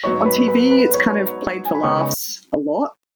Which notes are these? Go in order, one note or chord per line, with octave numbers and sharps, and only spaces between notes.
G#2 F#3 B3 D#4 C#5 C#6
B4 B5
B4 B5
B4 B5
C#5 C#6
G#5
B5
C#3 G#3 B3 D#4 C#5 C#6